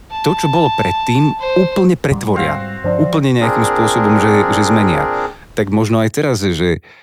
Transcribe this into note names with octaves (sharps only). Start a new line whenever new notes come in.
A5
C5
G#2 G3
C4 F#4 F5
G2 F3 D4 C5 D5
F3
A#2 C4 D4 G#4 A#4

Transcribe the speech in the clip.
to, čo bolo predtým, úplne pretvoria. Úplne nejakým spôsobom, že, že zmenia. Tak možno aj teraz, že